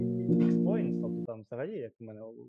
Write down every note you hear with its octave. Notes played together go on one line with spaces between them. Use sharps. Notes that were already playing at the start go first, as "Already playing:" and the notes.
Already playing: B2 F#3 A#3
F3 A#3 D4